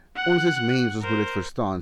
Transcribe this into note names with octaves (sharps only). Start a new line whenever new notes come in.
F#5 F#6
A#4 C5